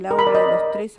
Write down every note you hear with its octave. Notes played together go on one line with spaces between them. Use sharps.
A#4
B5
D5
D#5